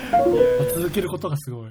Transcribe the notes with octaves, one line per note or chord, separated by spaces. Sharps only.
F5
C#5
F4
A#4
B4